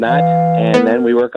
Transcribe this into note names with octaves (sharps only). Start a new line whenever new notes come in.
E3 F5
B3 A#4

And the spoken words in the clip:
that, and then we work